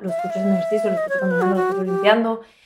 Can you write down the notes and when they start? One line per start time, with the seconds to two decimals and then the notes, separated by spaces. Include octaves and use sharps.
0.09 E5
0.19 F5
0.30 E5
0.97 D#5
1.09 C#5
1.19 C5
1.31 B4
1.42 F#4
1.56 F#4
1.72 G4
1.86 G4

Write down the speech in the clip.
Lo escucho en ejercicio, lo escucho caminando, lo escucho limpiando